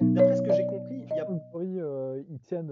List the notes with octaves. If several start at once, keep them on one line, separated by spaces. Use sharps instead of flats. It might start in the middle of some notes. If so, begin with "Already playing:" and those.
Already playing: B2 F#3 B3 D#4
C#5
D5
D#5